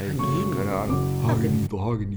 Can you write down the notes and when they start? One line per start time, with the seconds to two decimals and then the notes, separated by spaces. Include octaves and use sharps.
0.19 F#2 C#3 F#3 A3 C#6
0.89 F#1 F#2 C#3 F#3 D6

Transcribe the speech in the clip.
Ey, Hagini. Keine Ahnung. Der Hagini.